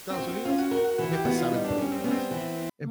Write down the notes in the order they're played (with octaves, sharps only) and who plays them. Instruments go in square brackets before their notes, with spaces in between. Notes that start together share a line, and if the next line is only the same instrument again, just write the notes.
[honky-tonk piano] C4
[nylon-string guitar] F#4
[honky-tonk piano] C4
[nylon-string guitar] C#4 [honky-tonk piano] F4
[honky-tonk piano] F#4
[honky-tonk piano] F#4 [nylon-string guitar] A#4
[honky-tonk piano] F#4
[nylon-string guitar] E3 [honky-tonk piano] F#4
[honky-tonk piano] G4
[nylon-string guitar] B3 [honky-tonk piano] F#4
[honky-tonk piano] F4
[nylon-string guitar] G3 [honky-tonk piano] D#4
[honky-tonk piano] D4
[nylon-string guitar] G3 [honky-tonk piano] C#4
[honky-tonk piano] C4
[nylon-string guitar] B3 [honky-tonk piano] C#4
[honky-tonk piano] C4
[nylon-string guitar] E3